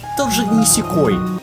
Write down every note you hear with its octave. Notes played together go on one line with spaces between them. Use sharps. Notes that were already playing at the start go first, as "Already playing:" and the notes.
G#5
F#5
F#3 F5
D#3 D#5
F5
F2
D#5
F#3
F#3 F#4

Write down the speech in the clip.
тоже не секой.